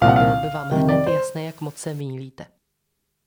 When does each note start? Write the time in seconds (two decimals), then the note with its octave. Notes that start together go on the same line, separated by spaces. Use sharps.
0.01 C2 A#2 F3 F5
0.08 F#5
0.16 F5
0.71 F2 C3 D#3
0.89 D5
1.06 C5